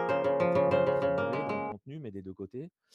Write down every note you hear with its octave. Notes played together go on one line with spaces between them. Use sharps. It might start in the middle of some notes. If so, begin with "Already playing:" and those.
Already playing: F3 A#3 G#4 A#4
C#3 C5
C#3
F3
C#3
C#3 C5
C#3
C#3
A#3
G#3
G#3